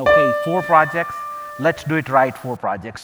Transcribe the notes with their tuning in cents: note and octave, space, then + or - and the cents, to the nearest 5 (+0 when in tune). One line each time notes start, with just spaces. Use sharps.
D5 +10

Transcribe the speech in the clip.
Okay, four projects, let's do it right, for projects.